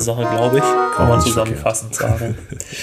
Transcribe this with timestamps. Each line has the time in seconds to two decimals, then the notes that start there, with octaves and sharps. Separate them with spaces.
0.22 D#4 F4
0.40 D#4
0.58 B3 F#4
0.76 A#4
0.93 D#4 G#4
1.11 G#4
1.29 G#4